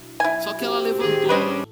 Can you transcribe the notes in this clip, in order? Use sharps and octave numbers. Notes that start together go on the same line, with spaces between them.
E4 G#5
C4 F#4 G4
D#3 G#4
G3 C#4 D4 B4 C5 D#5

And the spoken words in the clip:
Só que ela levantou.